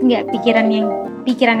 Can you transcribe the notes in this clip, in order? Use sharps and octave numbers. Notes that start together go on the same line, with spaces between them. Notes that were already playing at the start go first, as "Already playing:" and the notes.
Already playing: G4
D5
F4 G5
F5
A#4 D5 E5
F5
G4
E5
D5 F5
G5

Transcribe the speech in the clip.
nggak pikiran yang pikiran